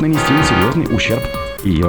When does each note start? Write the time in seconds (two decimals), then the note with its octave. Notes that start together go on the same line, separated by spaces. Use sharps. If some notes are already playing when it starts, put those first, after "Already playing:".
0.14 D#3 F3 B3 C#4 D#4 G4
0.89 C#5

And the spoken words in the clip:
нанести серьезный ущерб ее